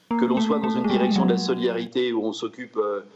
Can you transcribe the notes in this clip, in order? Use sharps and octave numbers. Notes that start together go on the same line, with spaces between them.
A#3
A3
A3
G#3
G3
F#3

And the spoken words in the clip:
que l'on soit dans une direction de la solidarité où on s'occupe